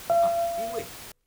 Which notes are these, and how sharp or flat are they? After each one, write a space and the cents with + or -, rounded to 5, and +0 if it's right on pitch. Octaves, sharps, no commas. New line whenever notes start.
F5 -45